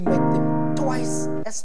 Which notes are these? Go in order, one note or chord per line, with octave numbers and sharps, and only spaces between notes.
C3 D#3 A#3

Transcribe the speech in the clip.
make them twice as